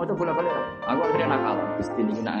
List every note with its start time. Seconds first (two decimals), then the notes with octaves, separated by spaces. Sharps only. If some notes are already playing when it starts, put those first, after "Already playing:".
Already playing: D#3 G3 A#3
0.17 A#4
0.28 A#4
0.39 C5
0.50 D5
0.82 D5
0.93 A#4
1.04 A4
1.14 A2 A3 C4 C5
1.25 G4
1.36 F4
1.47 D#4
1.58 D4
1.69 D#4
1.79 F4
1.90 G4
2.01 A#4
2.12 D5